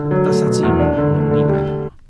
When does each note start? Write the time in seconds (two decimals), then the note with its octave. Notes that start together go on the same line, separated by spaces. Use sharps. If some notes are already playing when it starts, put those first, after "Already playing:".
Already playing: D3
0.11 F#3
0.28 A3
0.46 B2
0.63 E2
0.80 D4
0.97 D3
1.14 A3
1.31 D3
1.49 G3